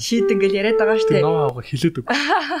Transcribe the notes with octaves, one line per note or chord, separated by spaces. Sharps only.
G4
A4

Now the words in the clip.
шийд ингээл яриад байгаа Тэр штэ. нов хаагаа хилээд өг.